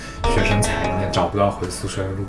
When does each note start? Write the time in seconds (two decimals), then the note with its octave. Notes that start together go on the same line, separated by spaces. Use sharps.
0.24 E2 B2 G#3 A#3 C#4
0.38 A3
0.51 G#3
0.64 A3
0.83 E2 C#3 F#3 G#3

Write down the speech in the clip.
学生踩也找不到回宿舍的路。